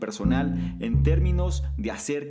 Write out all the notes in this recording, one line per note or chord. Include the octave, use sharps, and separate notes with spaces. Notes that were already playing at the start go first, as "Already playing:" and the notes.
A#1 F3 C4
C#2 C#3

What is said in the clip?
personal, en términos de hacer